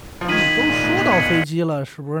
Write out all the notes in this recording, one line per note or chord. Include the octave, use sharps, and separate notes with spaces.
F3
D#3 G#6 B6 D#7 F#7
G#2
A#2
G#2
B2
G#6 C#7 F#7